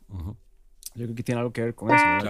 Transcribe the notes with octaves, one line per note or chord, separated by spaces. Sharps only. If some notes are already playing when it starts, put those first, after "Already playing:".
D4 A#5